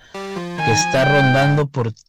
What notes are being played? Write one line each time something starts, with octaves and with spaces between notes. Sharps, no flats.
G3 G4
F3 F4
D#3 D#4 G#5
F3
G3 G5
G#2 G#3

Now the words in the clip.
que está rondando por